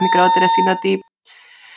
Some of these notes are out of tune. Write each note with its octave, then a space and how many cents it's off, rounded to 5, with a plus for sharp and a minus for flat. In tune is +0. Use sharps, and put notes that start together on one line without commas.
A#5 -40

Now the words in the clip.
μικρότερες είναι ότι